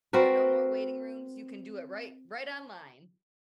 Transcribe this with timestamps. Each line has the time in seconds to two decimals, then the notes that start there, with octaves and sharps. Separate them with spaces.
0.13 C4 F#4 A#4 B4